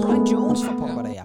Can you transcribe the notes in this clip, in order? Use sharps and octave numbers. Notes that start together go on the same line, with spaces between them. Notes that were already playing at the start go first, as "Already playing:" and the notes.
Already playing: G#3 A#3
A3 B3
A3 B3